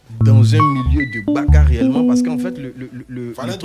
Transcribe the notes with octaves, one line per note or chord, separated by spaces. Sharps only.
A2
C#6
D2
B6
D4
D2
C4
B3